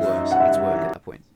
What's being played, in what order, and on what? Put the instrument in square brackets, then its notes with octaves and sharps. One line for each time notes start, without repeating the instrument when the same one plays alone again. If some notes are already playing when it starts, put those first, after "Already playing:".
Already playing: [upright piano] F#2 E3 [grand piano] E5
[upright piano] D#4
[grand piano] F#5
[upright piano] G3 [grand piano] E5
[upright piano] E3